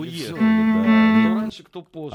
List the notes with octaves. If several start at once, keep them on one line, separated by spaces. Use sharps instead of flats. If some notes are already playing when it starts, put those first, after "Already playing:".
A3
A3